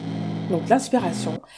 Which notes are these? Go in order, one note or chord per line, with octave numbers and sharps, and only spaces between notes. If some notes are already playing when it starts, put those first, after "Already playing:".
Already playing: A2 E3 G#3 C#4
B2 G#3 C4